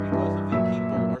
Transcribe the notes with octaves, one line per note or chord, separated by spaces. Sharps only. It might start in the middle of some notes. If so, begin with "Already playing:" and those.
Already playing: G2 E3 G3 D#5
G2 E3 G3
A#2 F#3 E5
A#2 F#3